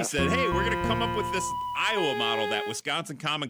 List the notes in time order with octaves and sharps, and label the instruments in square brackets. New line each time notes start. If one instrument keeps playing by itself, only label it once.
[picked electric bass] F2 [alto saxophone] F3 [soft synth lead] C#6
[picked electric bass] C2 [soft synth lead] B5
[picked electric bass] D1 A#2
[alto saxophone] G#4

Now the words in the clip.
he said, "Hey, we're going to come up with this Iowa model that Wisconsin Common